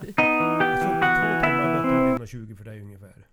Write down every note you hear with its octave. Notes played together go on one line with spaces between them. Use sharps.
B3 D#4 D#5
E3
B3 G4 G5
E3
B3 F#4 F#5
E3
B3 E4 E5
E3
C4